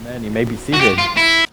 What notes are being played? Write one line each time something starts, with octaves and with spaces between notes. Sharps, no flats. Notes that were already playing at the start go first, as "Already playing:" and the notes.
F#4
G4
F4
E4